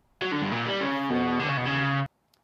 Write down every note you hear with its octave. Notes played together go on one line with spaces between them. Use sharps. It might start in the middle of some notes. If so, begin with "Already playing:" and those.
F#3
D3
G2
A#2
G3
C#3
B2
D3
C#3
B2
C#3